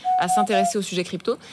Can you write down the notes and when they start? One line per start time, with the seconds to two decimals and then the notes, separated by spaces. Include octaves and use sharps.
0.05 F#5
0.28 F#5
0.52 F5